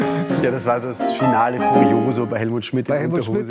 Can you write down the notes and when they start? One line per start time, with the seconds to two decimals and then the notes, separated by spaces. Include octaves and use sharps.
0.01 A1 G#4
0.30 C3 D#3 F3 F#3
0.99 A#3 E4 F4 G4
1.19 D#5 E5 A5
1.58 G#3 D#5 G5 G#5
1.73 G3 G#3 C#4 D4 F4 G#4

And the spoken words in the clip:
ja, das war das Finale Furioso bei Helmut Schmidt bei in Helmut Unterhose.